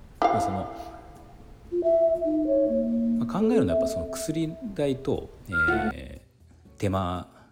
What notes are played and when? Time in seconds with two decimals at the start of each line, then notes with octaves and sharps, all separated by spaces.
0.22 E4 G4 F5
1.71 F4
1.84 E5
2.25 D#4
2.47 C#5
2.69 A#3
3.40 A4
3.53 C4
3.69 E5
5.53 F6
5.68 A3 F4 F#5